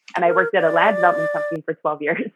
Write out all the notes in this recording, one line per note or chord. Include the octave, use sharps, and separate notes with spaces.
A#4
D5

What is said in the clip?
and I worked at a land development company for 12 years.